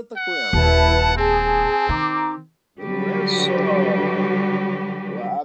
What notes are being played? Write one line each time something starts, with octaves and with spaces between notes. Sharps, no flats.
F#5
D#1 D#2 E4 B4 A5
C4 G#4 A5
D#3 D#4 A#5 D6
D3 F#3 G3 F#4 G4 B4